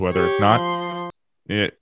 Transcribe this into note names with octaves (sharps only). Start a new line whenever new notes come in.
G4 C#5
F3 C6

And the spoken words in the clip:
whether it's not. It,